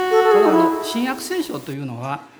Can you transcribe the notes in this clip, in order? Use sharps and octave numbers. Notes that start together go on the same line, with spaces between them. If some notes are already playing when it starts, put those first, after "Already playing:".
Already playing: F#4
A4
A4
G#4
D#4
E4